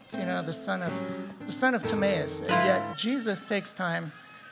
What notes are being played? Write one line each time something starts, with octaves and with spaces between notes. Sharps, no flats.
A3 C4
F#3 G3 C#4
C4 D4
F2 D#3 A4
G#2 D3 E4 F4 B4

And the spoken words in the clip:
you know, the son of the son of Timaeus. And yet Jesus takes time